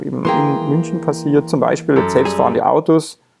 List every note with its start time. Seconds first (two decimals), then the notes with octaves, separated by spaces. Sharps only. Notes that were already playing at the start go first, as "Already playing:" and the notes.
0.25 E3 A#3 G#4 G5 A#5 C6
1.96 F#2 A4
2.25 G3 G#4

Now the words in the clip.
eben in München passiert. Zum Beispiel jetzt selbstfahrende Autos,